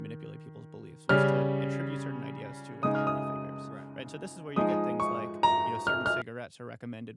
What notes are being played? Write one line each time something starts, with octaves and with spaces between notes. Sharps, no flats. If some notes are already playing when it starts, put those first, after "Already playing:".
Already playing: D#3
C#3 G3 C#4 F6
C#3 G#3 D#4 D#6
F6
D#6
F3 G#3 D#4 D#6
C#6
A#5
F6
F6